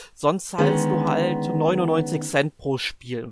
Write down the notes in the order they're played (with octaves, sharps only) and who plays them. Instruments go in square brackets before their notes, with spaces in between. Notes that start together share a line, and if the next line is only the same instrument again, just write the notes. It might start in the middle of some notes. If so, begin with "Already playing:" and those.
[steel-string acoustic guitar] D3 D#3 G#3 B3 C#4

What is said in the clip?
Sonst zahlst du halt 99 Cent pro Spiel.